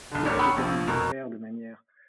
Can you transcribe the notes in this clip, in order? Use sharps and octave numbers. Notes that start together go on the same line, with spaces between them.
B1 D3
A1 D2 D4 G4 A#4 C#5
F#5 G5 B5 C#6 D#6 E6
A#1 C3 F3
F1 B2 A#4 A#5 C#6